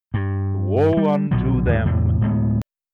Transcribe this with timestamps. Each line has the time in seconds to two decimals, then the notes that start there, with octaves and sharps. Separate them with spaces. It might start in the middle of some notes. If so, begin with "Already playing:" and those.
0.14 G2
0.97 G3
1.31 A#1 B2 D3 F#3
1.69 D2 G#2 D3
1.85 E2 A2 C3
2.21 D1 A2 G#3 B3